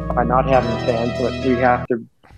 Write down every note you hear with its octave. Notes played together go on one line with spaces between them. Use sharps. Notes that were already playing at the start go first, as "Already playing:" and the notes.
Already playing: A#1 G#2 D#3 C#5 D#5
E2 B2 G3 B3 D#5
E5
D#5
E5
D#5
E5
D#5
E5
D#5
E5
C#5 D#5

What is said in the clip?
by not having fans, but we have to